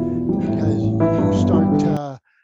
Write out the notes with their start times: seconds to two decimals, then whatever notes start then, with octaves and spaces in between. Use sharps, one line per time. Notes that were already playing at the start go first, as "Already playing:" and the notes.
Already playing: E2 B2 A3 E4 F4
0.11 E2
0.29 G3
0.47 A2
0.64 A1
0.83 A1
1.00 E3 E4
1.18 G2
1.35 G1
1.53 G3
1.71 D3